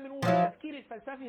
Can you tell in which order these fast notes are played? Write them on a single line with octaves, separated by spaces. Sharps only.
F3 F#3 E4